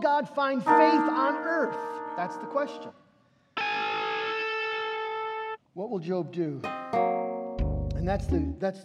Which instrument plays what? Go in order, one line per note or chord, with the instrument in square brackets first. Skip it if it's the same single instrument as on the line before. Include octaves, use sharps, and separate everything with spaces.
[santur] A#3 D4 D#4
[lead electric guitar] A4 G#5
[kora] C4 D#5
F#3 A#3
[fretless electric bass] G1 D2
D#2 C#4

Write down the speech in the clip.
God find faith on earth? That's the question. What will Job do? And that's, the, that's